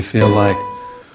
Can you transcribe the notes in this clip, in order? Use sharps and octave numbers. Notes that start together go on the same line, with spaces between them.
B4